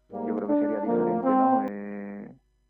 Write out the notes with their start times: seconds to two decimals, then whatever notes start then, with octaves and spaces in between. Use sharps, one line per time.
0.10 G#2 G3 A#3
0.48 D4
0.85 F2 D3 F3 A#3
1.23 C4